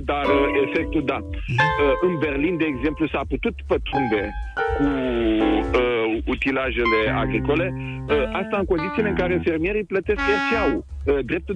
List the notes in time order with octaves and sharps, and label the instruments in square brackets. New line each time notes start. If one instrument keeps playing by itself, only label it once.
[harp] D4 E4 B4 C#5
[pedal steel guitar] A4 C5 A5
[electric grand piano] G5 G#5 G6
A4 A#4 G5 F6 F#6
C#4 F4 A4 B4 C#5 G5
[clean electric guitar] C6
C3
A3
D4
E2
[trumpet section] C#4